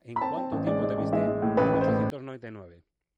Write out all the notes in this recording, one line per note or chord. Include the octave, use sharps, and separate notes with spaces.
B5
C4 A5
C4
A1
G#3 D5
G#3
A1
G#3 E5
G#3
A2
A1 B4
A1
C5
A2